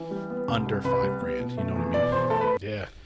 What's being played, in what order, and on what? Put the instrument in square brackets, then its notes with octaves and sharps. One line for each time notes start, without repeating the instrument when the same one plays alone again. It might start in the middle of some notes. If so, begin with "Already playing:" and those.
Already playing: [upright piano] E3
G3
B3
C2
G3
C2 B4
G3
B3
B2
A3
E2
B2 D5
E2 C5
A3 A4
B4